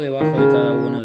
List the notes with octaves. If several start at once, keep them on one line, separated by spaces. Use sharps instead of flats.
D#3
C#3